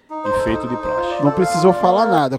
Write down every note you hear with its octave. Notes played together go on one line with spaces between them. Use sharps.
D#4
C5
A4
D#4
D#4
C5
F4
D5
A4
F5
F4
D5
A#3
A#4